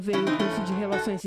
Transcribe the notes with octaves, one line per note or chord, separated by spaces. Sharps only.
E3 C#4 E4
C4 D#4
E3
A3 C#4
G#2
F#3
F#2 F#4 A4